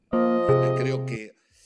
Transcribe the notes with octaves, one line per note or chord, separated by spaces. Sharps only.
F3 A#3 D#5
C3 G#4